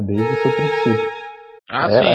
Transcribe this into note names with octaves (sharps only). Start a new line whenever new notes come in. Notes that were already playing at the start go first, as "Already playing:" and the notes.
A4 A#4 G#5 A#5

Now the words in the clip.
Desde o seu princípio. Ah, é, sim.